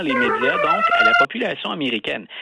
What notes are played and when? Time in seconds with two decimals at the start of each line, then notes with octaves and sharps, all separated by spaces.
0.09 C5
0.16 B4
0.24 G4
0.28 A4
0.41 B4
0.53 D5
0.66 E5
0.79 E5
0.91 F5